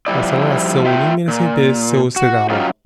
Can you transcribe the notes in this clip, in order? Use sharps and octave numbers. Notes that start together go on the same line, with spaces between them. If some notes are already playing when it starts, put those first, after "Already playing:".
F3 G3 E4 D5
F4 E5 G5
A#2
F#4
F#3 C#4 D#4 F4 G4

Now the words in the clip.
مثلا از سه می می‌رسید به سه و سه دهم.